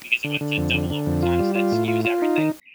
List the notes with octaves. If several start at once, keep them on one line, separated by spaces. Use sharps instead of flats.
D3
D3
F2
D3
D3
F2
F4
G3
F4
A2
F4
F4
D#4
D#3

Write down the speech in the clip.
because it went to double overtime, so that skews everything.